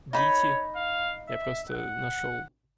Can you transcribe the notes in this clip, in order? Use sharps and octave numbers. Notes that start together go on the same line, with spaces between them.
D#4 C#5 B5
F5
E5
F#5